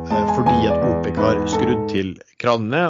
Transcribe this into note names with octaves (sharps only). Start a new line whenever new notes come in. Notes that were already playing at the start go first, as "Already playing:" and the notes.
Already playing: E2
G#3 A5
G#5
E2 G#5
D5
E2
G#2 B4
G#2 A4